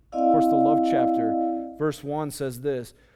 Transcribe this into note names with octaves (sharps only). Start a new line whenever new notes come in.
C4 E4 D5 D#5 F5 E6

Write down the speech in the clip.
of course, the love chapter, verse 1 says this